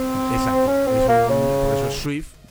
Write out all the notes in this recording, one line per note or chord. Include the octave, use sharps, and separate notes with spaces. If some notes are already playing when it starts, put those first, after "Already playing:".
Already playing: C4
C#4
C4
A#3
C#3